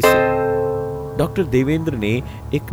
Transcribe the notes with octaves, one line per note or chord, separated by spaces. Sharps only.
C4 A4 C5 D#5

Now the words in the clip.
से डॉक्टर देवेंद्र ने एक